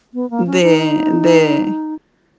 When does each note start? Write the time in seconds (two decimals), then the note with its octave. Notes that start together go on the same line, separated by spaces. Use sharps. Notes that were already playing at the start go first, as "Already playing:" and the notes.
0.14 B3
0.30 A#3
0.47 C#4
0.63 D#4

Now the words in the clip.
de,